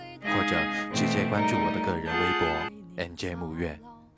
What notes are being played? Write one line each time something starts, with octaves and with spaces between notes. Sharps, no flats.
G#3 D#4 G#4 D#5 F5 G#5
B2 E3 A3 C4
G3 A3 D#4 A#4
F4 G#4 F#5 A5 G6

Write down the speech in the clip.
或者直接关注我的个人微博 “n j 木月”。